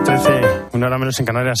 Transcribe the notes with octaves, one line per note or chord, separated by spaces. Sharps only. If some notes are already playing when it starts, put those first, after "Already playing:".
Already playing: E3 G3 D4
F#5
D5
C5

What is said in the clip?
13, una hora menos en Canarias.